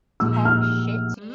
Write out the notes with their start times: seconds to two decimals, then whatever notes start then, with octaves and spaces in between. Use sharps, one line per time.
0.20 A#2 F3 G#3 E6
0.45 F6